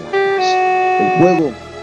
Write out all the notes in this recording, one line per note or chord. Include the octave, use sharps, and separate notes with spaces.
G4
F#4